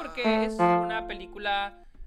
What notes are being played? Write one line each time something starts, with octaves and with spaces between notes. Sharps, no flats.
A3
F3